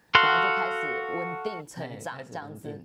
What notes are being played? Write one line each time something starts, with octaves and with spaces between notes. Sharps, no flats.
F#4 A4 F5 F#5 C6